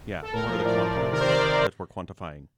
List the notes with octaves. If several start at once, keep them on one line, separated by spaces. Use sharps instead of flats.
A4
A2 A#4
F3
A2 D5
F3
C3
D#3 A#4
C5
C3 D5
D#3